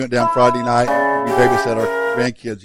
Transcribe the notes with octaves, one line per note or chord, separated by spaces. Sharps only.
E4
C#3 D5
G4
A#4